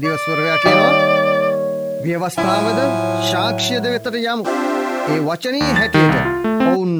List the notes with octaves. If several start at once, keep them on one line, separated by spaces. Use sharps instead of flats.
D5
D#3 G3 A#3 C#5
A2 F3 F#3 E4 G#5
C4 D4 F4 G4 C5 E5
D#2
A6
D#3
C2
F4
A3
C4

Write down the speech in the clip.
දිවස්වරයා කියනවා ව්‍යවස්ථාවද ශාක්ෂයද වෙතට යමු. ඒ වචනී හැටියට ඔවුන්